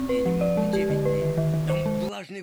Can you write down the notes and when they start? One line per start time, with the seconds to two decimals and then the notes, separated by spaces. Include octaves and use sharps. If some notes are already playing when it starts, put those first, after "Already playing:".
Already playing: C4
0.09 B4
0.26 F3
0.41 D5
0.57 G#3
0.73 G4
0.90 D3
1.05 B4
1.22 D#3
1.38 D#3
1.54 D#3
1.69 C5
1.86 G#3